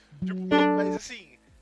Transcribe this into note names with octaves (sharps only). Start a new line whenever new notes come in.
F#3
D4 A4